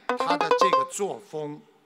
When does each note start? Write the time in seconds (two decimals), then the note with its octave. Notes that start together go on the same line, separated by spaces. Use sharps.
0.09 B3
0.20 C4
0.30 D4
0.41 G#4
0.51 B4
0.61 C5
0.73 C5